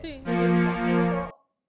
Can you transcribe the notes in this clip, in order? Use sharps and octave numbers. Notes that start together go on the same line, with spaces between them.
F3 A#3 C#7